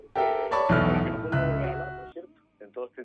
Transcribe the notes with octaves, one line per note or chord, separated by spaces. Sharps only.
G4 A4 A#4 E5 G5
C#5 D5 A5 B5 C#6
B1 E2 B2 E4 A4 F6
A2
C#2 E5 F#6
F#4